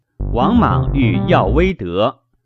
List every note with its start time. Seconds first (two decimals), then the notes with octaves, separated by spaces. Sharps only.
0.20 G1
0.42 G3
0.55 D#2
0.70 C3
0.87 G1
1.02 A#2
1.14 G3
1.31 B2
1.47 A#1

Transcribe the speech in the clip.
王莽欲耀威德，